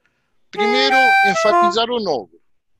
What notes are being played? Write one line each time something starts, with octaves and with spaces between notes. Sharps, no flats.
G#4
G5
E5
F4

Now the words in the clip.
Primeiro, enfatizar o novo,